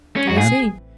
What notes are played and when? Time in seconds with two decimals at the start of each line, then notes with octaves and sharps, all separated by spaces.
0.16 C#4
0.27 F#4
0.38 G#4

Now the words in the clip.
É né? isso aí.